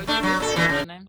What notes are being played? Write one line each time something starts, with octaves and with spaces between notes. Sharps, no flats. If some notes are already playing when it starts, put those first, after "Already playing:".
A3 D4
F#3
A#2 A4
A#2 D3 E3
C#3